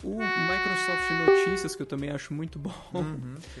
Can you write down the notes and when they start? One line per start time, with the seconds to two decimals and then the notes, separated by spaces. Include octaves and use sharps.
0.20 F#4
1.28 G4